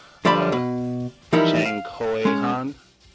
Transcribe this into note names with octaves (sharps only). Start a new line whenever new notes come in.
D3 F3 G3 D5 A5 B5
B2
E3 F3 G3 D#4 E4 A#4
F5
G#3 C#4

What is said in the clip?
Uh, Chang Hoi Han,